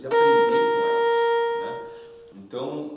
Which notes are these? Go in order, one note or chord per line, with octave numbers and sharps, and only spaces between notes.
A#4
A#4